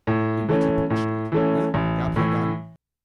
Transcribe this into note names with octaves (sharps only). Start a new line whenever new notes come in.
A2
E3 A3 C#4
A2
E3 A3 C#4
A1
A2 E3